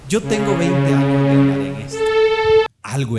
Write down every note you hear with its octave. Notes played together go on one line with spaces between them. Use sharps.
C#3
A4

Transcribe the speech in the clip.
Yo tengo 20 años de andar en esto. Algo